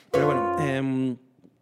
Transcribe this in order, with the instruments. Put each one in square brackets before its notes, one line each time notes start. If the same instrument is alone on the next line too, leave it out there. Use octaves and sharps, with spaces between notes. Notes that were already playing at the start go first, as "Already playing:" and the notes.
[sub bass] F#2 [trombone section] F4 [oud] B4 C#5